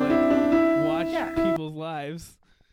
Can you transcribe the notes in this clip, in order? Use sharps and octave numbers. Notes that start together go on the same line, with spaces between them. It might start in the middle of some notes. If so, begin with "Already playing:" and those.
Already playing: C4 D4
E4
D4
E4
E4